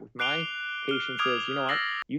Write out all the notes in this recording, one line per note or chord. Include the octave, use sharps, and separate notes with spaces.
D6 F#6 C7 D7 F7 G7
F6 G7
D6 D#6 F6 G#6 D7 F7
D#6 E6 A6 A#6 C7 F#7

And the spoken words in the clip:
with my patients is you know what you